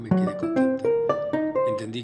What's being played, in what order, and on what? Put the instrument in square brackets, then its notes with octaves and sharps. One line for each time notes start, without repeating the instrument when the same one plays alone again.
[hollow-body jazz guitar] F#3
D5
E4
C4
A#4
D5
D#4
C5